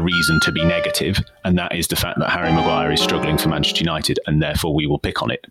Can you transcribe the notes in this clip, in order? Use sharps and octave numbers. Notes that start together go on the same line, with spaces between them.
F6
D5
G#2 B3 G#4 C5 G5
F#3 D#4 A4 C5 C#5 G5 C6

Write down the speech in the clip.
reason to be negative and that is the fact that Harry Maguire is struggling for Manchester United and therefore we will pick on it.